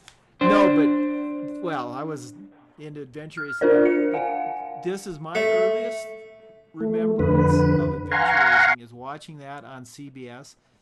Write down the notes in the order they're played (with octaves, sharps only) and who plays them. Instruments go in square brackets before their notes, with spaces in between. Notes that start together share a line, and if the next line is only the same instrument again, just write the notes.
[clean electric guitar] D4 C5
[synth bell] F6
D4 F4 A#4 C5 D5
C#7
F5 F#5 G#5
[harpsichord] A3
[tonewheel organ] A3
F2 D3 B4
F5 F#5 G#5 A#5 C6 C#6